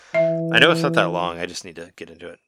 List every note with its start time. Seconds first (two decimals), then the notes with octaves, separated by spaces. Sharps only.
0.14 E3 E5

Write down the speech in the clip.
I know it's not that long. I just need to get into it.